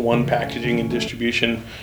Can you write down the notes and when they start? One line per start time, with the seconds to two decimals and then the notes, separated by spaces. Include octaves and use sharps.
0.12 C#3 E3 A3
0.39 C#4
0.64 D3 C#4
0.73 E3
0.81 D3
0.89 E3 A3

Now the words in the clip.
one packaging and distribution